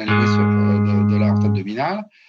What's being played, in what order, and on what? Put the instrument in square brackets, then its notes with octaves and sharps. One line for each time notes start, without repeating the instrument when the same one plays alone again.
[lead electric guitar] G#2 G#3